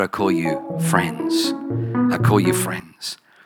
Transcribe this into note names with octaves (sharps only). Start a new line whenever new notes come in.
E4
C#4
E3
A#3
E4
C#4
A#2
B3
A#2
F#3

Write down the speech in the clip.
I call you friends. I call you friends.